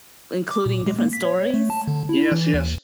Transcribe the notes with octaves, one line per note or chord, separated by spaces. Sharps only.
D6
A#2
G#3
A#3
B6
C#5
A3
A5
D3
E4
E3
D#2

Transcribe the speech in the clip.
including different stories? Yes, yes.